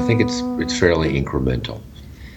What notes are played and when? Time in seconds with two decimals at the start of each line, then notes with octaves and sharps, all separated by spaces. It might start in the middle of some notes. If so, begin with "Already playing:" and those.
Already playing: B3
1.03 E4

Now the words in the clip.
think it's it's fairly incremental.